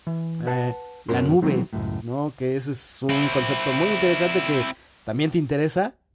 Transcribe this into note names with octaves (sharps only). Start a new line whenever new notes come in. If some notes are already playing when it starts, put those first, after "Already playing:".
E3
B4 F#5 A5
F#2 B2 C#4 F#4 A#4 C6
D#3 E3 F#3 G#3 C4
C#2 F#2 A2
C4 E4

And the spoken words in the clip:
Eh, la nube, ¿no? Que ese es un concepto muy interesante que también te interesa,